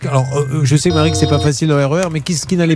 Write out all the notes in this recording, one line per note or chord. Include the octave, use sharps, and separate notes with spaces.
C3
F#2 D#4 A#4 F5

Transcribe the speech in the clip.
Alors, euh, je sais, Marie, que c'est pas facile dans RER, mais qu'est-ce qui n'allait